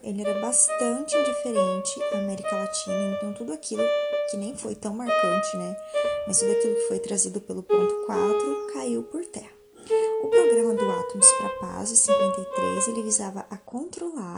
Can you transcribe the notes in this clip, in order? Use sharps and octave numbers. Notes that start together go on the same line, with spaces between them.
D5
D#5
D5
C#5
D5
D#5
D5
D5
D#5
D5
A#4
G#4
G#4
A4
A#4
B4
C5
C#5
C5